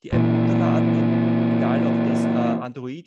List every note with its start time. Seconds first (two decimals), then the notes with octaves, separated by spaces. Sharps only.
0.13 A#2 E3